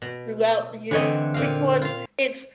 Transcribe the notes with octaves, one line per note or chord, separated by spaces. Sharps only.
B2
D3 E3 A3 C4 C#5 D#5
A#2 C4 F5
F4 F5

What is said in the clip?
throughout the year because it's